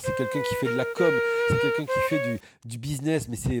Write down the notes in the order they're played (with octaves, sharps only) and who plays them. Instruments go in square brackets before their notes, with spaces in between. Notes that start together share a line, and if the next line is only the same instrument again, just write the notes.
[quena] C5
B4
A#4
A#4
C5
C#5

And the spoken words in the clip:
C'est quelqu'un qui fait de la com, c'est quelqu'un qui fait du, business, mais c'est